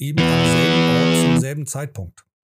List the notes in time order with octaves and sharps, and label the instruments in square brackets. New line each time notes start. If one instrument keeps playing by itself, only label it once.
[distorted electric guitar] E3 B3